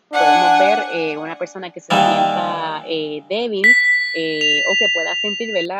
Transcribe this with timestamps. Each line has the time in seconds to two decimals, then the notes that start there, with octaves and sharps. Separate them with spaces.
0.14 D4 F#5 G#5
1.90 D#3 E3 G3 A#3
3.64 B6
4.41 F7